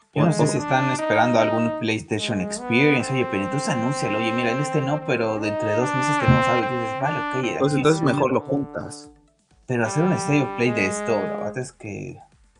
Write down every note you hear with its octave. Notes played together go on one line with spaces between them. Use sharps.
G#3
D4
D#4
D#4
G#3
B3
C4
C4
D#4
D4
C4
C4
D4
C4
G3
D3
G3
G#3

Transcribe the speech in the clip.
Yo no sé si están esperando algún PlayStation Experience. Oye, pero entonces anúncialo. Oye, mira, en este no, pero dentro de dos meses tenemos algo. Y tú dices, vale, ok. Pues entonces mejor lo juntas. Pero hacer un Stereo Play de esto, la verdad es que.